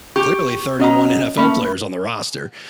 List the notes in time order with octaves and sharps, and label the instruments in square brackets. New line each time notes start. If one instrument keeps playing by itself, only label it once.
[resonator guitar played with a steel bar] G4 [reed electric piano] C#6
[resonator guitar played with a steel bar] F#3 A#5 [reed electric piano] C#4 D#5
[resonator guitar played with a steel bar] A3 C#4 [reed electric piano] A#3 B5